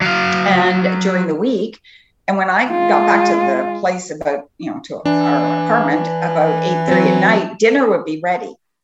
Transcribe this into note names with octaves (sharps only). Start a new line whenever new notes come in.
F#3 F5
G#3 F4
E3 D4
F#3 C4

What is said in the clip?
and during the week, and when I got back to the place about, you know, to our apartment about 8:30 at night, dinner would be ready.